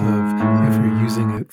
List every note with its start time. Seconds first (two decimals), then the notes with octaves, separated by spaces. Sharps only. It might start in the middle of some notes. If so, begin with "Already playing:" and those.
Already playing: G#2
0.40 A2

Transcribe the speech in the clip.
of if you're using it